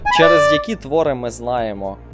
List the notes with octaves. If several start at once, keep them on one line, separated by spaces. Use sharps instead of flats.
G#5
B5
G#5
D5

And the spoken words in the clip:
через які твори ми знаємо